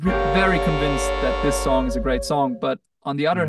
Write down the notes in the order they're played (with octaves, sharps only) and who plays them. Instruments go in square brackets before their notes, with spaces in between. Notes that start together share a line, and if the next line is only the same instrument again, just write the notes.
[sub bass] G1 [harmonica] D3 A#4 C#6 [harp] A#3 G4 [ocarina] C#5